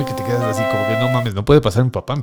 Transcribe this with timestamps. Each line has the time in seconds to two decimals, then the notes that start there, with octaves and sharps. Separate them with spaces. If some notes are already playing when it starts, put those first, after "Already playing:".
Already playing: C4
0.41 D#5
0.56 E5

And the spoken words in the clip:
Y que te quedas así como que no mames, no puede pasar mi papá, mi